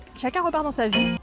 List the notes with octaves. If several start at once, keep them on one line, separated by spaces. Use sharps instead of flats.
F3 A#3 C5 D#7 F#7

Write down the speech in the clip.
chacun repart dans sa vie,